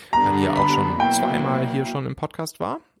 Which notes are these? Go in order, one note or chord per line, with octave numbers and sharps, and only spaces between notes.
D3 G3 B3 D4 A#5
B5
B2 F#3 A#3 E4 G5